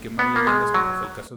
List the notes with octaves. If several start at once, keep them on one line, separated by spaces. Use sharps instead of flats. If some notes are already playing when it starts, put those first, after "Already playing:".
B3
A#3
G#3
F#3